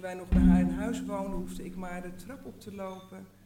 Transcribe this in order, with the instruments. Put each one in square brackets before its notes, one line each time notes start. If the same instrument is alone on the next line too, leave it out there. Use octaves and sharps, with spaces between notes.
[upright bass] F#3 C4